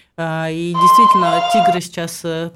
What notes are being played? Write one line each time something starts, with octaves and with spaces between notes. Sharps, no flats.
C6
F5